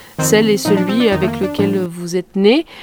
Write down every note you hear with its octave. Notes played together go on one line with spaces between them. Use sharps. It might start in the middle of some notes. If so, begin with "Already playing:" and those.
F2 D#3 C4
A#2 F3 D#4
D4
C4
D4
F2 D#3 D#4
A3
A#3
D4
A2 F3 D4